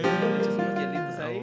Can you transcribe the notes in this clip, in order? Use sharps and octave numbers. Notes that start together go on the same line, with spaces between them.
F3 G4
A#3
A#3
F4
F4
F4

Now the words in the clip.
Y ya le echas unos hielitos ahí.